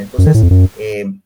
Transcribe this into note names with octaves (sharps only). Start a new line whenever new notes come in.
F#2
D#3
A2
F2
F#2